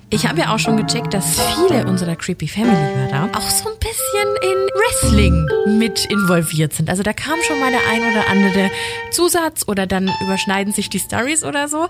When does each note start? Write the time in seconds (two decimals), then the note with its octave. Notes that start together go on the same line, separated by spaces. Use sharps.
0.15 D#3 E3
0.65 C#3 A4 F5
1.38 A3 E4 G#4 B4 F5 C6
1.70 B2 A3 D4
2.64 G3 G4
3.99 C5 E6
5.02 D2 A#2 C#3
5.48 G4 A4 G6
6.12 D6 F6
7.32 A#4 G5
10.09 A5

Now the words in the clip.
Ich habe ja auch schon gecheckt, dass viele unserer Creepy Family Hörer auch so ein bisschen in Wrestling mit involviert sind. Also da kam schon mal der ein oder andere Zusatz oder dann überschneiden sich die Stories oder so.